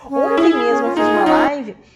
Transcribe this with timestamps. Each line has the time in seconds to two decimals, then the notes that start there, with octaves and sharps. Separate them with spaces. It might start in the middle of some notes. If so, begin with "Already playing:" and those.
0.08 C#4
0.23 G#4
0.37 E4 G#4
0.52 G#4
0.68 C#4
0.82 F4
0.97 D#4 G#4
1.12 F4
1.26 C#4 D#4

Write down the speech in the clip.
Ontem mesmo eu fiz uma live